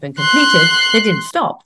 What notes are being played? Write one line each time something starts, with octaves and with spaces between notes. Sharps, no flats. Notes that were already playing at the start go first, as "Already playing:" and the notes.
C6 F#6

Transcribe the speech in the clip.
been completed, they didn't stop.